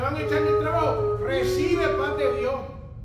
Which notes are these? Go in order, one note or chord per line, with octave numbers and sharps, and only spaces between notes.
A4
G#4
A4
A4
G#4
G#4
F4
F#4
G4
G#4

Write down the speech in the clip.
van a echar el trabajo, recibe paz de Dios.